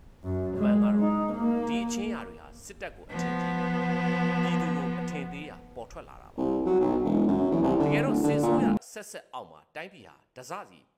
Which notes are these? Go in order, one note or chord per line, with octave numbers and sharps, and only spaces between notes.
F#2
G#3
D#4
A#3
F3 B3
C2
F#3
B1
E1
F#2
E2
C2
D3
D1
D3
A#2
G#1